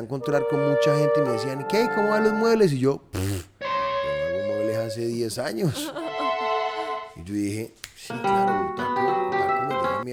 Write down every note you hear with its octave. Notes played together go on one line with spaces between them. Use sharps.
A#4 D5
G4 A4 D5
D3 F3 G3 A4 F5 A5
C#5 C6
A4 E5 F#5 C6
A#3
G3
F#4
B3
G4
F#3
G4
E5
C5
C#4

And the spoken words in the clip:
encontrar con mucha gente y me decían, ¿qué? ¿Cómo van los muebles? Y yo, yo no hago muebles hace 10 años. y yo dije, sí, claro, Butaco, Butaco me lleva a mí